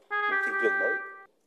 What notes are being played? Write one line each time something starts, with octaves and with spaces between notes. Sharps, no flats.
G#4
G#4
G4
G4
G4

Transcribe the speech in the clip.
một thị trường mới.